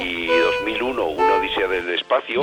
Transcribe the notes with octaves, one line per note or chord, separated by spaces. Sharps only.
B4
A4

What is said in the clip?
Y 2001, Una Odisea del Espacio.